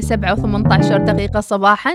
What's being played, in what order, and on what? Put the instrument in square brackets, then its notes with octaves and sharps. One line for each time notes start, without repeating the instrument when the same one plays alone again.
[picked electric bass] D2
F#1 B1 C3
[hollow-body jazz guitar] D#2 [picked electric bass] A2 D3
[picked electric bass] C#3 G3 G#3 [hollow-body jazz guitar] E3 D4 G#4
[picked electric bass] A1
E1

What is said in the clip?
7 و18 دقيقة صباحا.